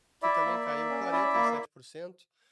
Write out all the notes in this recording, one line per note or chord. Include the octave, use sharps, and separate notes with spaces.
E4 D5 E5
A#3
A#3
C#4
E4
A#3